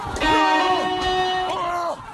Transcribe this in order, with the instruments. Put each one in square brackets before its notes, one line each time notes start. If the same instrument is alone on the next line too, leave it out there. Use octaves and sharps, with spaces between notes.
[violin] D#4
F#4
F#4